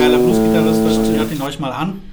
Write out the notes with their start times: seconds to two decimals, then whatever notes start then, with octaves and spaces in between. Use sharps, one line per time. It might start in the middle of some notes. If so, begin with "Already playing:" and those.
Already playing: B2
0.31 A2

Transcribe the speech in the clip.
geiler Bluesgitarrist, hört, Stimmt. hört ihn euch mal an.